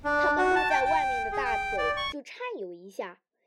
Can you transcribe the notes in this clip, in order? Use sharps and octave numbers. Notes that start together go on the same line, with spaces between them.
D4
F#4
A5
G5
G5
G#4
G5
D5
C#6